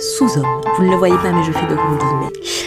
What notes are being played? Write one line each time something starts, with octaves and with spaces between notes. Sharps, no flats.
C3 A5 C6
A5 C6
A3 A5 C6
A5 C6
F2 A#5 D6
A5 C6
E3 G5 A#5
A5 C6
C3 A5 C6